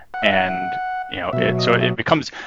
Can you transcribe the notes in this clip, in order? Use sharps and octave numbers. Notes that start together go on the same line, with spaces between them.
F#5
E5
F#5
B2 F#3 E5
D#5
E5